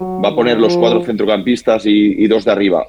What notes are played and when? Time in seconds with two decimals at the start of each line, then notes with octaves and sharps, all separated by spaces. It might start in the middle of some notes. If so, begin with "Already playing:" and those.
Already playing: F#3
0.29 D#3
0.63 F3